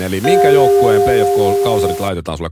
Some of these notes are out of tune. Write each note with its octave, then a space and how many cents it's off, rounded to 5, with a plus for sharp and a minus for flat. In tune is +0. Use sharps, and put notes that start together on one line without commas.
G4 +25 F5 +30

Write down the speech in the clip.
Eli minkä joukkueen playoff-kausarit laitetaan sulle?